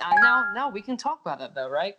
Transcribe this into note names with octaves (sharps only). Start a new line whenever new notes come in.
G#5
G#6
F6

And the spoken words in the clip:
Uh, now, now we can talk about that though, right?